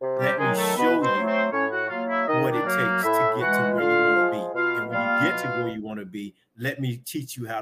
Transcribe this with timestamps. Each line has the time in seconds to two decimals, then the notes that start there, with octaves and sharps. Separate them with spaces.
0.01 C3
0.19 G3 G4
0.38 D#3 F#3 G#3 G#4
0.57 A3 A4
0.77 B2 B3 B4
1.02 C4 C5
1.15 F#3 A3
1.26 C4 C5
1.52 A2 C#4 C#5
1.71 F#4 F#5
1.89 F#3 A#3 F4 F5
2.08 E4 E5
2.27 D#3 D#4 D#5
2.52 D4 D5
2.65 F#3 A#3
3.02 A2 E4 E5
3.40 E3 G#3 F#4 F#5
3.78 D3 F4 F5
4.16 F3 G#3
4.53 B2 F4 F5
4.91 G3 A#3 F4 F5
5.30 B2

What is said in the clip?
let me show you what it takes to get to where you want to be. And when you get to where you want to be, let me teach you how